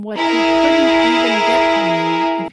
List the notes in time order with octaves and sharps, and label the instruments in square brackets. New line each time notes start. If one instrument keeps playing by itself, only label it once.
[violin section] E4 G#4 A#4